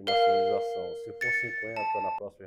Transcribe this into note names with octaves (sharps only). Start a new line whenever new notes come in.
A#4 F5
A6 C#7
A5